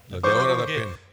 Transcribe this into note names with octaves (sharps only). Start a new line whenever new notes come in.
C5 C#6 D6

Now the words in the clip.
La de ahora da pena.